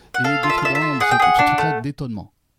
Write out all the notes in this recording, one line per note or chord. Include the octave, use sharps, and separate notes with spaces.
F#5
A4 F5
F4
E5
F5
A4 E5
E5
F4
G#4 F#5
G5
G#4 F#5
D4
A3